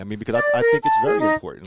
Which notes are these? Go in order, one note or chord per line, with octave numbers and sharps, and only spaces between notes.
D5
A#4
A5
G#4
D#4